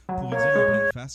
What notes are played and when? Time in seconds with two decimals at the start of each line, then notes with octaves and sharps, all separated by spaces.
0.09 F#3
0.32 A#3 C#5
0.56 G#3